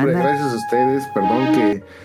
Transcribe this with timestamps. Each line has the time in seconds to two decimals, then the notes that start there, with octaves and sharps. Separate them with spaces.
0.19 G#5
1.19 D#4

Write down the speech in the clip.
hombre, gracias a ustedes. Perdón que